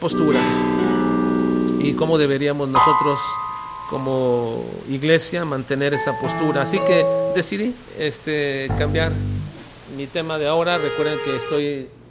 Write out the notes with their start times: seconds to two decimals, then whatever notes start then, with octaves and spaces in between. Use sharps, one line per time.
0.10 B1 G4
0.31 C4 B4 A5
0.79 G#3 F#4
2.75 F#5 A5 B5 C6 D#6
5.93 A4
6.24 E3
6.76 C#5
8.69 G1
10.71 G#4 A#4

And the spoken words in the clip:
postura y cómo deberíamos nosotros como iglesia mantener esa postura. Así que decidí este, cambiar mi tema de ahora. Recuerden que estoy